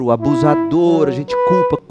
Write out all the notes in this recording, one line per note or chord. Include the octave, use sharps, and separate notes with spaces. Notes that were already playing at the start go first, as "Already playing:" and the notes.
E4
F#3
B4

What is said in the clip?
o abusador, a gente culpa,